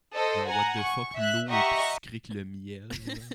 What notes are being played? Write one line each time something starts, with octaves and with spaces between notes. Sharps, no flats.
A4 C5 D#5
F#5 G#5 A#5
C#6
E5 F#6
G4 D#5 E5 F#5 A#5 C#6